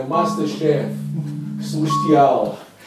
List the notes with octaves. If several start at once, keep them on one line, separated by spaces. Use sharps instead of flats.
G#3 C#6
D4
D3
G#3
D3
D4
G#3
D3
D4 C#6